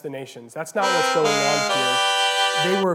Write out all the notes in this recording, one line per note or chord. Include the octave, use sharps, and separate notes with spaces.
C4 A#4 B4
G#3 F5
G4 B4 D5